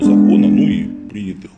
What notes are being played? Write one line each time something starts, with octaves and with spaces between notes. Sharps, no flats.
G#3 B3 D4